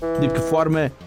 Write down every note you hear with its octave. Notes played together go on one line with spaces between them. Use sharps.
E3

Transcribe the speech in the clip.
de que forma